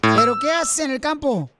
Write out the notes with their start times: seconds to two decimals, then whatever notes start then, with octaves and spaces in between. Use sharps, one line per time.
0.03 A2
0.18 E6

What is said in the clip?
¿Pero qué haces en el campo?